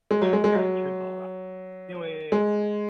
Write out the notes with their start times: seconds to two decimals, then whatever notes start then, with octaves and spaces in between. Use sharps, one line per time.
0.11 G#3
0.21 F#3
0.33 G#3
0.44 G#3
0.55 F#3
2.32 G#3